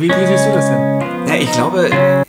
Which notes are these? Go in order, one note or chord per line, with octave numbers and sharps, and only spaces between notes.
C#3 G#3 C#4
F3 B3 F4
D#4
C#3 F#3 C#4 F4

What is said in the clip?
Wie, wie siehst du das denn? Ja, ich glaube,